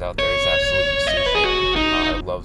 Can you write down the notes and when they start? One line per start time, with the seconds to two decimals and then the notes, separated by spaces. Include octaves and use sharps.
0.19 C#5
1.07 D#5
1.17 C#5
1.26 B4
1.35 G#4
1.44 F#4
1.76 D#4